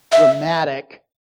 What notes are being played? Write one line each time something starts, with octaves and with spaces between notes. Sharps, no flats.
E5